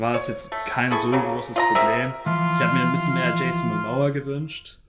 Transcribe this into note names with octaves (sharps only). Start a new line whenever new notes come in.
C#5
A3
E3 G#4 A4 C#6
C#3 F#3 A#3
F4 D#5 A#5
C4 G#4 A#4 E5
E3 F3 F4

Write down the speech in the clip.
war es jetzt kein so großes Problem. Ich habe mir ein bisschen mehr Jason Momoa gewünscht,